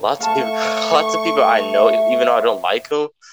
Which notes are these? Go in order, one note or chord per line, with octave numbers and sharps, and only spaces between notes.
A3 F5 A5 C#6
E5